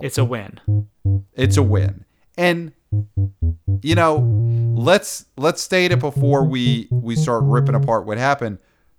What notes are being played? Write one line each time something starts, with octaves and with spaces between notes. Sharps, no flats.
A#2
G#2
G2
G2
G#2
G2
E2
G2
G#2
B2
A#2
G#2
A#2
B2
C#3
B2
C#3
D#3
C#3
B2
D#3
C#3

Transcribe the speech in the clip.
It's a win. It's a win. And you know, let's let's state it before we we start ripping apart what happened.